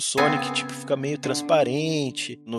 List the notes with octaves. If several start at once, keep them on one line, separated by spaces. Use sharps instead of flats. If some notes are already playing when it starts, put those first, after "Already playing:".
C#3 B3 C4 G#5
D3